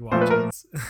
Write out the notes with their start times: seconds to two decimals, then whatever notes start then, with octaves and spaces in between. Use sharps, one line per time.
0.11 A#2 F3 A3 C5
0.21 B4
0.30 A#4